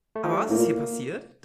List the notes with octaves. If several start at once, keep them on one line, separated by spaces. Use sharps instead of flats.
A3
F3
G3
A3
A2 A#3
A#2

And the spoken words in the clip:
aber was ist hier passiert?